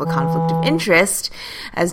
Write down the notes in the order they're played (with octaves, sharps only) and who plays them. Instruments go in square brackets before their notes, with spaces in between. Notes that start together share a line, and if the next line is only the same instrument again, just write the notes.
[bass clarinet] E3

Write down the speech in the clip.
a conflict of interest, as